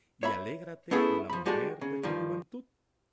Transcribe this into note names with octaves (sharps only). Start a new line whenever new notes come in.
C#5 E5 B5
A3 B3 C#4 E4 G#4 A4
F3 B5
G3 G#3 F#4 G4 A4
C#3
G2 D#3 F3